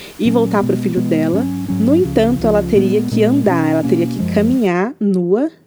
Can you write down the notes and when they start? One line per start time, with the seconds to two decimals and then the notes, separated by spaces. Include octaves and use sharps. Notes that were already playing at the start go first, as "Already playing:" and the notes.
0.25 A#2 F#3 C#4
0.60 B2 G#3 B3
0.97 B2 G#3 B3
1.32 G#2 F#3 C#4
1.68 G#2 F#3 C#4
2.03 C#2 C#3 F3
2.39 C#2 C#3 F3
2.75 A#2 G#3 B3
3.11 A#2 G#3 B3
3.47 B2 A#3 C#4
3.83 B2 A#3 C#4
4.19 F#2 F3 G#3